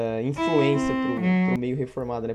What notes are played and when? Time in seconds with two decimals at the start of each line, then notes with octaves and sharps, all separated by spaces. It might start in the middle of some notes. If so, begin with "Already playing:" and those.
0.38 E4
0.74 C4
1.21 F#3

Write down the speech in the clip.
influência para o meio reformado, né?